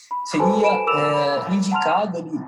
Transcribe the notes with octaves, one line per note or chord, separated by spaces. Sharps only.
B5
F#4 A4 B4 C5 G#5 A5
G#5 B5 D7 E7
A#4 D6 E6 E7 F7
C#5 B5
F#5 A5 A#5 C6 F6 F7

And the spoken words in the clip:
seria é, indicado, ali,